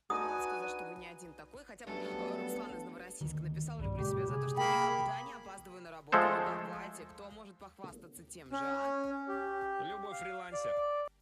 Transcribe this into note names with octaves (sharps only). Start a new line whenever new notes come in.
D4 D#4 F#4 B4 G#5 D#6
G2 F#3 A3 B3 C#4 A4
D2 D#3
B1 G2 G3
A#2 C#3 G#3 G4
C3 G#4
A#3 G5 B5
F3 G#3 A3 A4 C5
C#4
G4
F5
D5